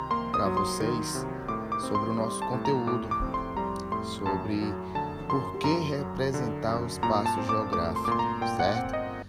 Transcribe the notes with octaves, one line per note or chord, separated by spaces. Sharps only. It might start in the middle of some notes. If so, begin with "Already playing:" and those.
Already playing: C3 D#3 A#5 C6
A#3 C6
D#6
F#3
C6
D#3
C3
A2 D6
D6
C4
C6
G3
A5
A2
A#5
A2 D6
D6
C4
C6
G3 A#5
A2 C6
F#2 A5
F#3
D3 A5
F#2 C6
F#2 A#5
F#3
D3
F#2
A#2 A#5
A5
C4
D6
A3 D6
C6
D6
A#2 C6
A#5
A#2 G5
F#5
C4 F#5
D#5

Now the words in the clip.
para vocês sobre o nosso conteúdo, sobre por que representar o espaço geográfico, certo?